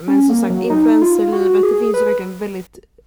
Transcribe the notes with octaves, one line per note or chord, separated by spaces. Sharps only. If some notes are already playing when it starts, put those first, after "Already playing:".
C#4
A#3
F#3
D#4
F4
F#4
G#4
B4